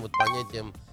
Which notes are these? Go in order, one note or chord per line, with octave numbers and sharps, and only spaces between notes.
C6
G5
C#6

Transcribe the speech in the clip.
вот понятием